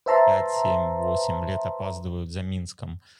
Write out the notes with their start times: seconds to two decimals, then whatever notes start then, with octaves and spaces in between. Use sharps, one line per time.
0.06 B4 C5 E5 A5 A#5 C6